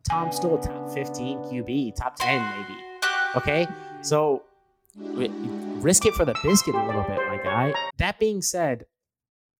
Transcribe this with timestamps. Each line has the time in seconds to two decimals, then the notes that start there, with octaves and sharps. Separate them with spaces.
0.10 C#3 B3 D4 G#5
2.20 F#4 C6
3.02 F#4 G4 D6 F#6
4.93 G#3 D4 E4 F#4 G4
6.01 D6
6.35 E6
6.48 C6
6.74 G4
6.89 D5
7.17 C5
7.46 C#5
7.75 A#5